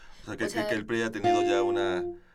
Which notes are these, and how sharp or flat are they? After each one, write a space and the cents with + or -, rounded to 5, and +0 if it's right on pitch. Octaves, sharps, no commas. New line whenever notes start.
F4 +10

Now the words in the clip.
O sea, que, que el PRI ha tenido ya una